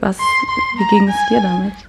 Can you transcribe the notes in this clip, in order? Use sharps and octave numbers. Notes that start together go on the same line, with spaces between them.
C6
C6
A#5
G#5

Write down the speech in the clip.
Was, wie ging es dir damit?